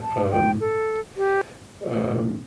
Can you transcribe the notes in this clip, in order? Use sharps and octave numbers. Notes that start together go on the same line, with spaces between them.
A5
G5
A4
G4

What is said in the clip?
Ähm, ähm,